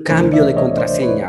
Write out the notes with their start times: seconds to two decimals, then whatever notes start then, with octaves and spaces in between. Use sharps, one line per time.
0.09 D2 C3 E3 A3 D4 A#4 C5
0.33 D5 E5
0.57 C#5 D#5
0.79 C5 D5
1.02 B4 C#5